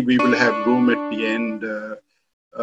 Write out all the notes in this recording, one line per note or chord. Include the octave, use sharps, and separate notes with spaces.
D4 C#6 D#7